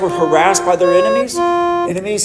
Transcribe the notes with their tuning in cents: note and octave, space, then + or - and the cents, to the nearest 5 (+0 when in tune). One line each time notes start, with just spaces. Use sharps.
F4 +5
C#5 -25
F4 -5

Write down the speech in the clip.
were harassed by their enemies, enemies